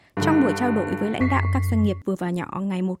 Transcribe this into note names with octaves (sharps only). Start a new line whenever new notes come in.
G2 D3
F#2 C#6 B6 C7